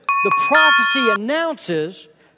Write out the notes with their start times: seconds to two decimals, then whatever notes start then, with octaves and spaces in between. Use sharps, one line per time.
0.09 C#6
0.31 C#6
0.55 F6 A6